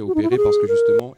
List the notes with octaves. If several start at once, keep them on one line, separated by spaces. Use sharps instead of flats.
F#4
D#4
E4
F#4
G#4
A#4